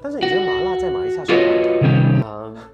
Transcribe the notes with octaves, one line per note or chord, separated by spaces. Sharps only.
F#4
F4 F#4 A4 B4 C#5 D#5
C3 D#3 G3 C#4 G4